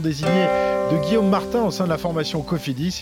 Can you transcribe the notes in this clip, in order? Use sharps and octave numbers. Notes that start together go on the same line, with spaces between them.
G3 C4